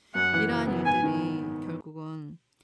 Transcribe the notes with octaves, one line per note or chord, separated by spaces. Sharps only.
F#2 F#5
E3
F#1
B3
G#2 G#5
D#3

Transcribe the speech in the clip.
이러한 일들이 결국은